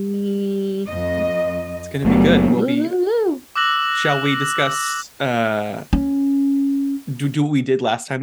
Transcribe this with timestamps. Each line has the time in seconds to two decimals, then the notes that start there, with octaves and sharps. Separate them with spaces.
0.88 F2 D#5
2.05 F#1 F#3 G3 A3 B3
3.56 D6 E6 F#6 A#6 F#7
5.93 C#4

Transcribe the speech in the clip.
it's going to be good, and we'll be. Woo-hoo-hoo. Shall we discuss? uh Do do what we did last time?